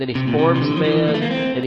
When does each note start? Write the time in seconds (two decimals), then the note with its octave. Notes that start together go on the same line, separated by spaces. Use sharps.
0.15 C3
0.27 A#2
0.39 C3
0.56 E3
0.62 D3
0.77 F3
0.85 E3
1.08 A#3
1.14 A3
1.22 A#3
1.31 C4